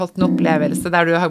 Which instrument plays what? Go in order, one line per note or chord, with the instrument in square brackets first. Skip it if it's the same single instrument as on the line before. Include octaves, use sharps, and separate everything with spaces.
[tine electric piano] F3 F#3 B3 C#4 D#4 E4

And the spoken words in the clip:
hatt en opplevelse der du har